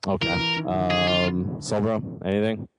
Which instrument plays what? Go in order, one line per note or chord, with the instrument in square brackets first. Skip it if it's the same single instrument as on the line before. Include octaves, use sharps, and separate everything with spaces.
[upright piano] E3 [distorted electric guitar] A#4
[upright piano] E3
D#3
D3
[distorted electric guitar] G#4
F4